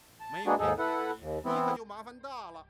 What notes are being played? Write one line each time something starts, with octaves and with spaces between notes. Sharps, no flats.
A5
G#3 A#3 B3 D4 F#4 G#4
D#2 G#2 D#4 G#4 A4
E4 A4 B4 F#5
D#2
E3 B3 C4 E4